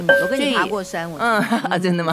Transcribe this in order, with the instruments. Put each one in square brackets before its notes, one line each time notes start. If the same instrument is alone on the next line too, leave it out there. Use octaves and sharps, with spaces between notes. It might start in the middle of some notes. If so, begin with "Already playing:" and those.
[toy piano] C#5